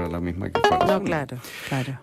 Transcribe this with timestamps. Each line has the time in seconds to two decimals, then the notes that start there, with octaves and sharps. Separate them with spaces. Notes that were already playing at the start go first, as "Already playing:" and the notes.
Already playing: A4
0.55 A#4
0.64 G#4
0.72 F#4
0.81 F4
0.89 D#4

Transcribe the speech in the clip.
era la misma que fue a las no, urnas. No, claro, claro.